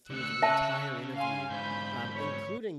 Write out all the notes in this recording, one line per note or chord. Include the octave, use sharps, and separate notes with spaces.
D2 D3 E6 F#6 C#7
C#3 E5 A5
F5 G#5 C6
G#2 D3 B5 G6
C#5